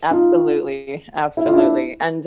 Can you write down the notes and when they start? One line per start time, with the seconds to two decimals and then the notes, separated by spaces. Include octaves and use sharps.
0.11 D#4 F4
1.37 E4
1.45 F4
1.54 D4 E4